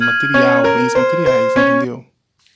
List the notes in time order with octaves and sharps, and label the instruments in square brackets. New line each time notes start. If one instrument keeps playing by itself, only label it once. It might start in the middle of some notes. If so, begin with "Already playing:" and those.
Already playing: [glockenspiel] F6 G#6 D#7 F#7
[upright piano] C#4 C#5
A#4
C5
C5
C#4 C#5